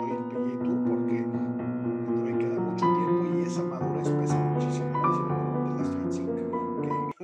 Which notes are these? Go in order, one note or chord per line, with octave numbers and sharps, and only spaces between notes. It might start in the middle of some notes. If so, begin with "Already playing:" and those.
Already playing: A#2 A#5
B3
B3
B1
A#2
A#2
B1
B1
A#2
A#2
A#2
F#3
F3 B5
F3
F3
F3
D2
D3
D2
B3
B3
B5
F3 D6
D2
B3
F#2
F3
A#3
A#3 B5
D3
B5